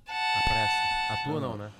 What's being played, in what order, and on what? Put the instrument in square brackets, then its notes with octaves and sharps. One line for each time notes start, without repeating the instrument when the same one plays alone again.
[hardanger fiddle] F#5 A5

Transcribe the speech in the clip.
A pressa. A tua não, não né?